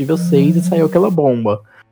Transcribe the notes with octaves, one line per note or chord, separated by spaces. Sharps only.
F3
D3
F#3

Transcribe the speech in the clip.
Evil 6 e saiu aquela bomba.